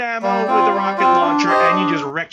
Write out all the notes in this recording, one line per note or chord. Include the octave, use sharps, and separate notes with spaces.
G3
C4 F4
G3
C4 F4
D4
G4 C5 D#5
D4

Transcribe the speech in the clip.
ammo with the rocket launcher and you just wreck